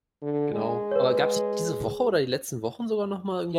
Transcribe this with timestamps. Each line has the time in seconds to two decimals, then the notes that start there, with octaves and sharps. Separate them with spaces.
0.22 D3
0.53 G#3
0.91 B4 C#5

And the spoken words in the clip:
Genau. Aber gab es diese Woche oder die letzten Wochen sogar nochmal irgendwie?